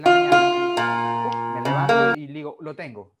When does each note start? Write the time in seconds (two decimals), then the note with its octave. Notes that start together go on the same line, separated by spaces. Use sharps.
0.06 F4
0.32 F4
0.77 A#2
1.65 C#3
1.89 A#3